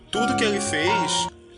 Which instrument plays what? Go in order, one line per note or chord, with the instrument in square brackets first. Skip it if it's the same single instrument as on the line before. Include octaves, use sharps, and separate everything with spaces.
[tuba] C#2 [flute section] F#5 D6 F6
[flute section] F#4 C#5 G5
[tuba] F3 [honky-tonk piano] A#5 B5 F6